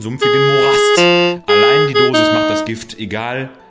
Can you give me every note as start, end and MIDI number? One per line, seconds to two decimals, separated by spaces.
0.22 0.94 68
0.97 1.32 53
1.49 1.85 68
1.94 2.07 68
2.14 2.64 63